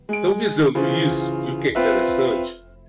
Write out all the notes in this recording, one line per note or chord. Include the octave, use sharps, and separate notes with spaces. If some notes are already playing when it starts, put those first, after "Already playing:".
G#3 D7
C#3 E3 F4 C5
C4 F4 B4 E5